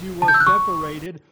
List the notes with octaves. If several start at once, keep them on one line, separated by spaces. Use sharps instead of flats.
A5
G6
E6
F#6
C#6